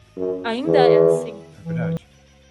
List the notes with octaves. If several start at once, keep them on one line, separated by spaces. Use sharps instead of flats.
F#2
E2 D#3
E3